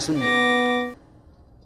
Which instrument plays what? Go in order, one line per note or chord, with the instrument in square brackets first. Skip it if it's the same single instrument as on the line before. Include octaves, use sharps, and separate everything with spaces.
[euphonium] B3 [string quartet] D6 A#6